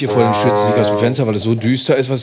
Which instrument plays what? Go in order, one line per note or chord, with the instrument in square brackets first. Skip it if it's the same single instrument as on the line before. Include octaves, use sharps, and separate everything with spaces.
[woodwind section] G#2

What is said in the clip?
ihr vor, dann stürzt sie sich aus dem Fenster, weil es so düster ist, was